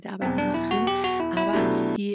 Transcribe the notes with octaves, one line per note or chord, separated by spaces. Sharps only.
E2 B2 F#3 C4
D4
E4
F#4
G4
F#4
E4
E4
B2 F#3 A3 D4 G4